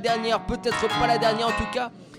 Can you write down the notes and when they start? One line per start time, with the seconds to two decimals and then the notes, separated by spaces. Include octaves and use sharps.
0.08 F#3 A#3
0.71 B3 D#4 F4 A4 A#4 C#5
0.90 D3 F3 G#3 G#4 F5 G#5
1.22 G#3 A3 B3
1.47 F#3 G#3 F#4 C5